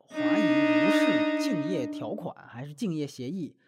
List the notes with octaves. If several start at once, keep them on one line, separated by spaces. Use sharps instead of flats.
D4 D#4